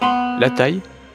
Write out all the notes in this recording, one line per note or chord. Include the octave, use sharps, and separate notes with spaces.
B3 B5 C6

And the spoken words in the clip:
La taille